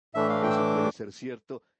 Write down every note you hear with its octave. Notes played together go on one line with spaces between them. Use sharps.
A2 E3 A3 D4 E5
F5
G5
E6
D6